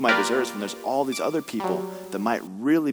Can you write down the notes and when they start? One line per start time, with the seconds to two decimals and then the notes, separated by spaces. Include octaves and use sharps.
0.08 A#3 F4 G4 A#4 B4 D5
1.12 D6
1.60 F#3 G3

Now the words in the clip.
might desert us when there's all these other people that might really